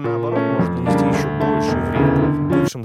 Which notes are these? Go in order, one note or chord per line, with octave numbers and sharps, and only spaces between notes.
A#2
A3 C#4
F2
C#3 G3 A#3 D4
D2
D3 A3
E1
D2 C#3 E3
D3
F3 C#4